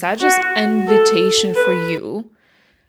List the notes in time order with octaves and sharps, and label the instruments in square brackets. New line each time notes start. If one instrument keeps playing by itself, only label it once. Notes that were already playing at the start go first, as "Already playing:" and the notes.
[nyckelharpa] F#4
A4
B4